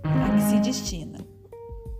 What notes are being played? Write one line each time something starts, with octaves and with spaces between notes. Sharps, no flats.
D#3
C4
G#3